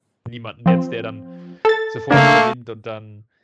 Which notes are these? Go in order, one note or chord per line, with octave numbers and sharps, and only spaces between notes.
F3 C4
A4 A6
C#3 A3 A#3 D4